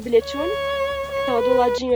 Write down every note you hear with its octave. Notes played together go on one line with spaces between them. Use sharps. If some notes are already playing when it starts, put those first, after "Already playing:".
C#5
C#5
B4